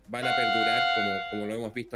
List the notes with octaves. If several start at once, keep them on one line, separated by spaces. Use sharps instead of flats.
F5 F#5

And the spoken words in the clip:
van a perdurar como, como lo hemos visto